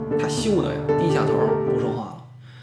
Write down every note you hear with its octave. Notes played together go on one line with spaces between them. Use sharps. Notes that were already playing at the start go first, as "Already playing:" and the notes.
Already playing: D#2 D3 A3
D3 A4
D#2
D3
D3 A4
G4
D3
A4
A3
G4 A#4
D3 G4